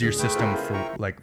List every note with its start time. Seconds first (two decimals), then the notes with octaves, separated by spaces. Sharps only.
0.01 D2 A2 D3 G#4
0.19 A3 B4 G5
0.35 C#3 E4 F4 A#4 C5
0.74 E5 G5 A#5 C#6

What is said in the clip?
your system for like?